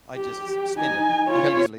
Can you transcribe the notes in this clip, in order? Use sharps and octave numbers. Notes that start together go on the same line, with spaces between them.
G4
D#4 G#5
F4 C#5